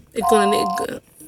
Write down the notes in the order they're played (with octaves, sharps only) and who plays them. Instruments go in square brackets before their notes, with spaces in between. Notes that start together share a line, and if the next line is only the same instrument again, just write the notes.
[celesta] F5 F#5 A#5 C6